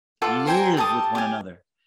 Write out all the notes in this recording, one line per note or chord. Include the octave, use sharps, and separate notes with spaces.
F4 A4 F#5 D6
C5 G5 G#5 A#5
G4 A4 A5 D#6
G4 G#5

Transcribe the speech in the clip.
live with one another